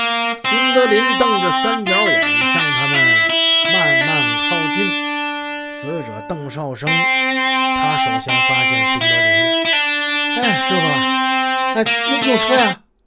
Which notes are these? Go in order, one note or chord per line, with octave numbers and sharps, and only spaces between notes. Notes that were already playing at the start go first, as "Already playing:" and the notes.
Already playing: A#3
C4
F4
E4
D4
C4
D4
E4
E4
E4
D4
C4
C4
E4
E4
D4
C4
A#3
A3
C4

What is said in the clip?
孙德林瞪着三角眼向他们慢慢靠近。死者邓少生，他首先发现孙德林了。哎，师傅，哎，用用车呀？